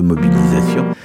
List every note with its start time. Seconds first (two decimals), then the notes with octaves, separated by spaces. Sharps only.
0.17 F3 A#3
0.35 B2
0.51 G3
0.68 A#3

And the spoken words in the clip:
mobilisation.